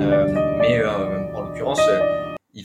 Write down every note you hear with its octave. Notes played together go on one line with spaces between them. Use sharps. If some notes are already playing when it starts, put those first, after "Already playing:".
Already playing: E1 D2 D3 G3
D5
D#5
D5
D#5
D5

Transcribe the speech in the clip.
mais en l'occurrence, il